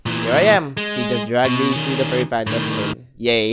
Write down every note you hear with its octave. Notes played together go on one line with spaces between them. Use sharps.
A#2 E3
G#3
B2
D#3 C#4
A2 D#3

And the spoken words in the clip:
here I am. He just dragged me to the furry fandom and yay.